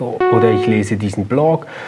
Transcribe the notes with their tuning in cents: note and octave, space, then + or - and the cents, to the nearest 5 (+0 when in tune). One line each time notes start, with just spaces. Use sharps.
F#4 -15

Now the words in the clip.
oder ich lese diesen Blog